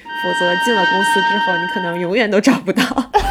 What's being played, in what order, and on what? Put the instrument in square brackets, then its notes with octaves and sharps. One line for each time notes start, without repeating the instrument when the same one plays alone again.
[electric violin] A#5 G6